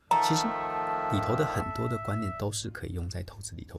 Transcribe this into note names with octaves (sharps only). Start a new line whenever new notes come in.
D#3 F3 A3 E5 A#5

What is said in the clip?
其实里头的很多的观念都是可以用在投资里头。